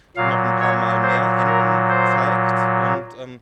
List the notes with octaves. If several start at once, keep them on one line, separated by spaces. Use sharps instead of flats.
A#2 F#3 F5
C#5
C5
A#4
C5